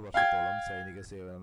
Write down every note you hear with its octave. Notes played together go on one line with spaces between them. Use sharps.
F5 G5 G#6